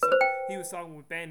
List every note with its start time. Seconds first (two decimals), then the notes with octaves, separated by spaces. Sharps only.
0.03 B4
0.12 C5
0.21 G5